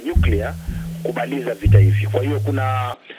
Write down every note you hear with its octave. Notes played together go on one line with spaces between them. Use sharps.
E2
E3
G#2